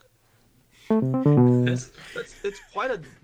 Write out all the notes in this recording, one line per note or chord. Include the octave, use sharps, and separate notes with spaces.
A3
C3
C4
D3
B2